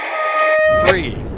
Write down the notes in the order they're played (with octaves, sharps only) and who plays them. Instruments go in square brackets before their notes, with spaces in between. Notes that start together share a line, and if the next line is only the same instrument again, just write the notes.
[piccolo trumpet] D#5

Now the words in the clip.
3,